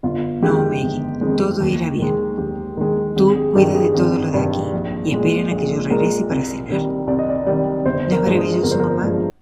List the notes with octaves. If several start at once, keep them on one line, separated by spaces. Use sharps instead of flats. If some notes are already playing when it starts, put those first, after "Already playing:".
G1 F4
F2 D#3 G#3 G4
G1
F2 D#3 G#3
D#2
D#3 G#3
D#2 G4
D#3 G#3
G#1 G4
G#4
G2 D#3 G3 G4
G#4
G#1
G2 D#3 G3
A#1
A#2 G#3
A#1 G#4
A#2 G#3 A#4
C2
C3 D#3 G3
C2 D5
D#5
D5
C3 D#3 G3 D5
G1 C5
A#4
G2 F3 G#3
G#4
G1 A#4
C5
A#4
G2 F3 G#3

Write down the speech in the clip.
No, Maggie, todo irá bien. Tú cuida de todo lo de aquí y esperen a que yo regrese para cenar. ¿No es maravilloso, mamá?